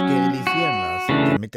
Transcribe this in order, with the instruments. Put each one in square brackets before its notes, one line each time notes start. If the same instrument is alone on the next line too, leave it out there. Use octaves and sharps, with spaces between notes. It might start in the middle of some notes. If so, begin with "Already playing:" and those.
Already playing: [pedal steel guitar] F#3 C#4
F#4
C#3 E3 A3 D4